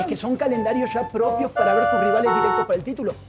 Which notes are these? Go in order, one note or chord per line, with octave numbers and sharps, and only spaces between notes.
A5
A#3
D5 F5 F#6
F#4 A4 F#5 A#5